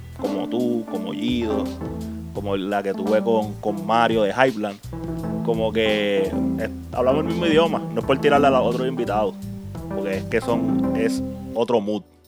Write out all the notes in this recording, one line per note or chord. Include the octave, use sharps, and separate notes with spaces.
C4
A3 D4
A3 D4
A3
G3 C4
E3 A3
A3
G3
E3
E3
E3
E3 A3
G3 C4
E3 A3
G3 C4
A3
G3 C4
E3 A3
G3
E3
E3 A3
E3 A3
G3 C4
E3 A3
G3
E3
G3
C4
E3 A3
G3 C4
G3 C4